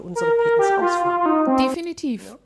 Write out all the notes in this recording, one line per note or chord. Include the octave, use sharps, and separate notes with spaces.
A#4
A#4
G4
F4
F4
F4
D#4
C4